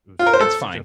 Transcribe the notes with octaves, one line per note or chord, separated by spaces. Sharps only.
F4
A#4
C5
A4